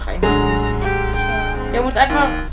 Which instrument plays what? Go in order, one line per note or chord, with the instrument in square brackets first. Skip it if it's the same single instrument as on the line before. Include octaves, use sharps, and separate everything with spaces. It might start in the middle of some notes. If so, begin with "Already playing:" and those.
[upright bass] A1 [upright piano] D3 F#3 G#3 [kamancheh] A#5
[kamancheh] G4
G5
C4
[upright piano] D#2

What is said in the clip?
reinfließt. Ja. Wir haben uns einfach